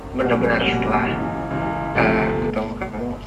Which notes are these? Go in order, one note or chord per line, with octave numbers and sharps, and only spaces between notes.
B2 G3 A#3 C#4 F#4
B2 G3 A#3 C#4 F#4
C#2 C#3 E3
C#2 C#3 E3
D2 C3 F3 A3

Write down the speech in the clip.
benar-benar setelah uh, ketemu kamu,